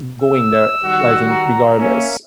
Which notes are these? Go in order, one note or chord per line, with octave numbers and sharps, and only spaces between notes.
E6
D#3 G3 F#4
A#5
A#3 C#4 E5